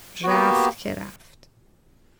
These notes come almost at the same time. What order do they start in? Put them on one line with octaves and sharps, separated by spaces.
F#4 B3 G4 A#3